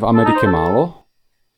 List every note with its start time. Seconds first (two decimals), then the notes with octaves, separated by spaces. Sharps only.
0.15 A4
0.25 D#4
0.36 C5
0.46 A4